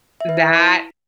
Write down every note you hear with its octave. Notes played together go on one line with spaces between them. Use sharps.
E5
B4
E4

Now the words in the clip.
that